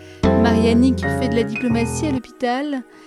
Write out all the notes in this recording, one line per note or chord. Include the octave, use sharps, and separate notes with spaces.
F2 G3 C4 E4 A4
C#3 A#6
D#7
E1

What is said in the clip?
Marianique fait de la diplomatie à l'hôpital,